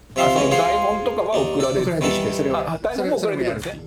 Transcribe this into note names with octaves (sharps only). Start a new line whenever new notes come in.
C3 F3 E5 F5 A5 C6
E3 G#3 C#4 F#4
G#3 F4 G#4 C5 F5 F#5
D#2 D4 D#4
A4 D5
D#3 E3 G3 A4 F#5 A5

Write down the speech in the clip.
あその台本とかは送られずに。送られてきてそれはあ台本も送られてくるんですね。